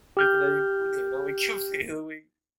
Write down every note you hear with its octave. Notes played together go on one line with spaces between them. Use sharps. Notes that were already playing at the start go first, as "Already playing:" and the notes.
G4 F6 G6